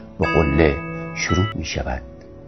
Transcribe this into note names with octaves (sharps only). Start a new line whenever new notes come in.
E3 B5 D#6 G#6 C#7 E7
E3
E6 B6 F#7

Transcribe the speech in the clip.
به قله شروع می شود